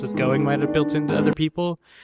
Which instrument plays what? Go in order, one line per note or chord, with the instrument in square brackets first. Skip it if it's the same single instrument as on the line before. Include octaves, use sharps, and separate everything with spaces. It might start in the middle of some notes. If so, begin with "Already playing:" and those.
Already playing: [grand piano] G#3 B3
[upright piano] D#3
D4
[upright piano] D3 [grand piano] G#3 B3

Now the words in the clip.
was going might have built into other people,